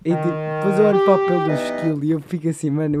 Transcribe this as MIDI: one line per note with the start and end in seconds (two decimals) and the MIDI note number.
0.10 0.90 51
0.92 1.48 67
1.48 1.88 52
1.48 1.88 55
1.48 1.88 59
1.48 1.88 63
1.48 1.88 71
1.48 1.88 75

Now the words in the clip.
E tipo, depois eu olho para a pele do esquilo e eu fico assim, mano,